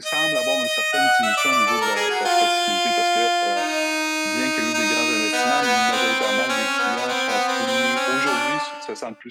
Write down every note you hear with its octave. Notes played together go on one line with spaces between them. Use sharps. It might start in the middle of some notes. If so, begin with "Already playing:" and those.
D#5
D#5
D#5
F#5
E5
D5
D5
A4
A#4
G#4
F#4
F4
D#4
D#4
B3
B3
C4
C4
C#4
B3
B3
C4
B3
C4
C4
C#4
D4